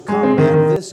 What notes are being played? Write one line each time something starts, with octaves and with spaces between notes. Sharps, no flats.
G#3
C4
D#3
D#3